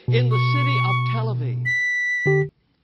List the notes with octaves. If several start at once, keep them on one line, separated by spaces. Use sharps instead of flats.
B2
C#6
B6
D3 G4